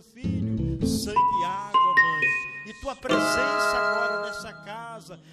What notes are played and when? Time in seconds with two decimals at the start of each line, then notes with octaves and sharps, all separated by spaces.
0.24 F2 G#2
0.42 A2
0.57 C2 E3
0.81 D1 E2 A3 C4
1.16 B5
1.74 C6
1.97 A#6
2.22 D#7
3.09 G#2 G#3 G4 C5 E5 F6